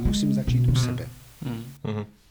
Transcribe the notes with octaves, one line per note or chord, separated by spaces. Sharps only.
G#3
B2
D3
C3
B2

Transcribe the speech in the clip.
musím začít u sebe. Mm-hmm.